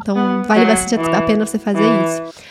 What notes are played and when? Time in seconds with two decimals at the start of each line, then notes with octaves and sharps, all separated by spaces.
0.15 B3
0.56 F#3
0.96 E3
1.74 E3